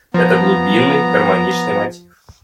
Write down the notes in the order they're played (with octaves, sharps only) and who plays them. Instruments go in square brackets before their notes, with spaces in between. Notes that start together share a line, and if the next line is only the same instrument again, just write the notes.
[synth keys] F3 [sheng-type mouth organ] B3 A#5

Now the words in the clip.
это глубинный гармоничный мотив.